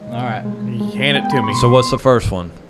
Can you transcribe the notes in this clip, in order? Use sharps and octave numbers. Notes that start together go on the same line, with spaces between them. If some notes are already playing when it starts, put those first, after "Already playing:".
Already playing: G#3 D#5
B2
G#3
G#3
B3 G5
B5
C#6
B2 C6
C6